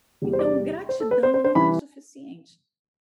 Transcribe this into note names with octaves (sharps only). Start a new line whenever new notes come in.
E2 C3 G3
C5
D5
C5
A4
B4
C5
C5
C5
C3 E3 G3 B5